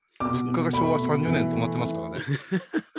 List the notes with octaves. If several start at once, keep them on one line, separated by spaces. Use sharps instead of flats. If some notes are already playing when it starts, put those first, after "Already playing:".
B2 D6
B2
A3 B5
B2
E3
A3
E3